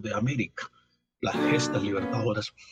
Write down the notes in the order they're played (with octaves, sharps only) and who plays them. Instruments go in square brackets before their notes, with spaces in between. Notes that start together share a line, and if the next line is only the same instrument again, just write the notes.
[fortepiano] A#2 D3 F#3 [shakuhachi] D4
[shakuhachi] A#3 [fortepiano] B3 C#4